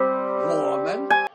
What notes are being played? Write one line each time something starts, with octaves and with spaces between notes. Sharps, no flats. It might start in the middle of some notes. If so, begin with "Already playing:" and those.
Already playing: G3 C4
G#5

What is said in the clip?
我们